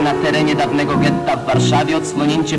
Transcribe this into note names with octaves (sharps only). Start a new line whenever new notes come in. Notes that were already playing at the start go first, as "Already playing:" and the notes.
Already playing: G#4 A4
F#4
D#3 F#3 B3 D4
D3 F3 G#3 C4 E4 F4
B2 F#3 B3 D#4 F#4
F3 G#3 C4 D#4
G#4